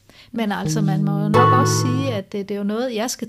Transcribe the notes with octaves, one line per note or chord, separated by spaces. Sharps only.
D#3
A2 F#4 A4 B4 A5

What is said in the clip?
men altså, man må nok også sige, at det, det er jo noget, jeg skal